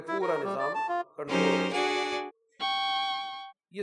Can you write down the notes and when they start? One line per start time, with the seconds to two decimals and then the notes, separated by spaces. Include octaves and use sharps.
0.08 E4
0.21 A#4
0.44 G3
0.59 D5
0.75 A5
0.89 F4
1.29 F#3 C#4 D#4 G4 A#4 C5
1.73 D4 F#4 G#4 D5 F#5 G#5
2.60 G5 C#6